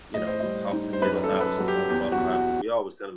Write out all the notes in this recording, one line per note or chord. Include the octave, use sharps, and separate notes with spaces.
A2 D#5
C5
G3 D#5
D#4
C5
F#2 B4
A4
F#2
B4
A4
F#3
G4
E2 G4
F#4
E2
F#4